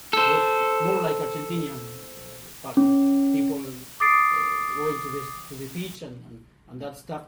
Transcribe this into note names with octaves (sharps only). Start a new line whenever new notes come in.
A4 C5
C#4
D6 D#6 A6 C7 D7